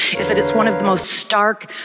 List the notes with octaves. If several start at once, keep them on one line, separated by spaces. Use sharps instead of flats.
E2 D3 A#4 B4 C#5 F5